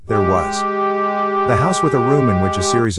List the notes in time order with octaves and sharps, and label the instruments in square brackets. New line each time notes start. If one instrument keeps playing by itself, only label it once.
[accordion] G#3 G4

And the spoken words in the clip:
there was the house with a room in which a series